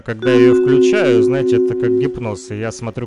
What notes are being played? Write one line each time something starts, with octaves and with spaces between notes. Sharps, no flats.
C4 F#4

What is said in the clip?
когда я ее включаю. Знаете, это как гипноз. И я смотрю,